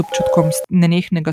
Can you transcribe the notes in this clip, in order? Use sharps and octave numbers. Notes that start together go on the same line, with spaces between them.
G#5
C5
D5